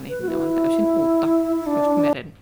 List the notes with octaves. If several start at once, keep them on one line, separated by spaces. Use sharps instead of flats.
B4
F#4
E4
E4
D4
D4